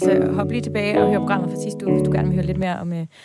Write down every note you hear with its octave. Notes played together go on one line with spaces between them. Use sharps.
F#2 D3 F#3
D#3 G#3 B3
D2 D3 F#3